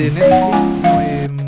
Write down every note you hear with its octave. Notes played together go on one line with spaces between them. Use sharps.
F3 B3 D#4 C#5
F#5
A#5
F3 G#3 C#4 F4 G#5
F3 G#3 C#4 F4 F5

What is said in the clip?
de Netflix, no, eh,